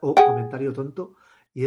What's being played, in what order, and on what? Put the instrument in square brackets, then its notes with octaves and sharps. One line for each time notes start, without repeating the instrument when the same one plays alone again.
[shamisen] G#4 F#5 G5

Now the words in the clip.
o comentario tonto, y